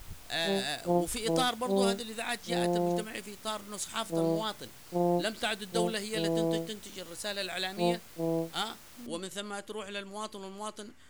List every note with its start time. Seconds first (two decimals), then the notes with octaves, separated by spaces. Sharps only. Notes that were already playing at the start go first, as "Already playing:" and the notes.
0.46 G3
0.87 F3
1.27 E3
1.68 G3
2.49 F3
4.12 E3
4.93 F3
5.74 F3
6.15 E3
7.78 F3
8.18 E3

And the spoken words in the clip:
آه آه، وفي إطار برضو هذه الإذاعات جاءت المجتمعية في إطار انه صحافه المواطن. لم تعد الدولة هي التي تنتج تنتج الرسالة الإعلامية. آه ومن ثم تروح إلى المواطن والمواطن